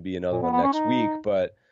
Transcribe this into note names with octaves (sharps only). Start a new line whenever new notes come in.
A#2
B3
B3
C#4
D#4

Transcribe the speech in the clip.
be another one next week. But